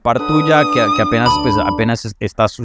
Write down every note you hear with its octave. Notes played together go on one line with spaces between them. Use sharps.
D3 B4 B5 D#6
D2 D4 B5 D6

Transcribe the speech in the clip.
par tuya, que, apenas, pues, apenas está